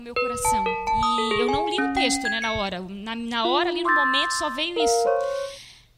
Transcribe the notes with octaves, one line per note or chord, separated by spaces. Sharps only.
B4
A5
A#4
A5
D#6
A4
G#4
G#5
C#4
G5
G#6
C#7
F4
C6 D6 E6 G6 A6 A#6
A#4 F5
C5 C#5